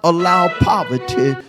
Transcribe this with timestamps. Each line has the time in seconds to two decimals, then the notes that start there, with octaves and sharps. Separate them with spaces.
0.19 E5
0.50 B4
1.00 F#4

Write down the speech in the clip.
allow poverty